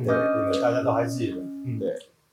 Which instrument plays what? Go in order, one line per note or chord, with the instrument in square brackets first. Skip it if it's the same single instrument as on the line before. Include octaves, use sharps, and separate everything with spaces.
[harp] C#4 D#5 D6 F6 G6